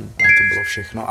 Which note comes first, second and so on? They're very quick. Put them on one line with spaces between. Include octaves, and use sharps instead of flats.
C7 G#6 D7